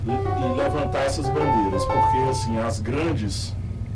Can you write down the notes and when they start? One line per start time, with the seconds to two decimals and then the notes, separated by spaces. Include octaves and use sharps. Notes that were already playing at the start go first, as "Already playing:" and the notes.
0.09 G4
0.25 F#4
0.42 C5
0.59 F#4
1.24 G4
1.40 A4
1.72 C5
1.89 A4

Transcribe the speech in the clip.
e levantar essas bandeiras, porque assim, as grandes,